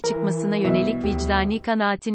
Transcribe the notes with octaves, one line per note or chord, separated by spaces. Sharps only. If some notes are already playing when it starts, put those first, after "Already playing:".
E3 A#4
C2 B2 E5
D2 G4